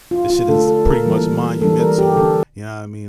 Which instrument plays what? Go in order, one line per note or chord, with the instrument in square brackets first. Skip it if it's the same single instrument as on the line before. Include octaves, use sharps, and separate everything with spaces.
[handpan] F4
F4
D3 A3 D4 A4
A4
A#4
E3 G3 A#3
E3 G3 D4 A4
A#4
G4
D3 G3 D4 A4